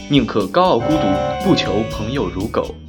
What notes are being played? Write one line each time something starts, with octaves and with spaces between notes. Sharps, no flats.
C#2 G#2 C#3 G3 C4 C5 F#5
G1 D#3 B3 C#5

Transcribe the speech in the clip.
宁可可高傲孤独，不求朋友如狗。